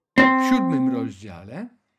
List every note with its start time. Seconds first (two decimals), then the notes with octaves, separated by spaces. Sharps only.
0.18 C4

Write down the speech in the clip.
w siódmym rozdziale